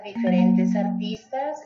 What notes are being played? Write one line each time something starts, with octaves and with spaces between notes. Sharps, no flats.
A#3
F#3
A#3